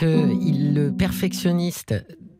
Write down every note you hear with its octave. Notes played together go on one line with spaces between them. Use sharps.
F#3 G3 B3